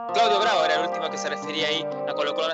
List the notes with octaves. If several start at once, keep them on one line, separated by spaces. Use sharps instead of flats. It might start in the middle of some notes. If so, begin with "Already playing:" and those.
Already playing: A#3
F3
F3
F3
G4
G3
G4
G3
G4
D3
D3
G3
C4
D#4
D5